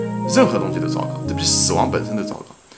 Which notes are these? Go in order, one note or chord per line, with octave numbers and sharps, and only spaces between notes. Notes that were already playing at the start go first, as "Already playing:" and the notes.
Already playing: A#2 F3 G#3 A#4
A#2 F3 G#3 C5
D#5
C#5
C3 D#3 F#3 D#4
C3 D#3 F#3
F2 C#3 G#3 C#4
D#4
F2 C#3 G#3
A#2 G#3